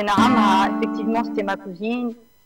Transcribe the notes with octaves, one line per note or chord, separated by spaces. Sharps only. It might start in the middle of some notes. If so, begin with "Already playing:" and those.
G3 A3 C4 D4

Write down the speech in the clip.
effectivement, c'était ma cousine.